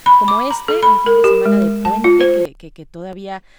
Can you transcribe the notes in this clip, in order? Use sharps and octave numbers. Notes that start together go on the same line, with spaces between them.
B5
D6
A#5
A4
B5
A#4
G4
G#3
A5
F4
C5